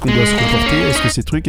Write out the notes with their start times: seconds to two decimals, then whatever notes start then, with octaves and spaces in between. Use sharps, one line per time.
0.08 G#3
0.37 A#3
0.66 C#4
0.95 D#4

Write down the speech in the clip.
qu'on doit se comporter? Est-ce que c'est truc?